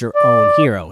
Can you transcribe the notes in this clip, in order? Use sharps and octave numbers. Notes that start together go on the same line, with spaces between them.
D5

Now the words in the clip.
your own hero.